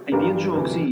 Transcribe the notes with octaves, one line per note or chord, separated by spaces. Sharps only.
G1 G2 E3 G4 A#4
D2 C3 E3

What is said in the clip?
em dia de jogo, sim.